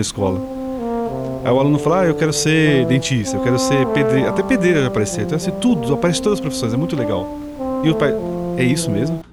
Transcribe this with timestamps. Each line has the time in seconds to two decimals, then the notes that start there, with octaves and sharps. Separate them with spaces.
0.17 C4
0.47 C4
0.79 A#3
1.09 C3
1.40 C3
1.71 D3
2.32 D3
2.64 E3
3.25 C4
3.87 A3
4.18 G3
5.11 F3
5.41 G3
5.72 A#3
6.03 C4
6.96 D4
7.58 C4
7.89 A3
8.19 F3
8.80 E3